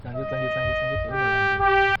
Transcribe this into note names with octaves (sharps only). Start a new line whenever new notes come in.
D#5
G4
G4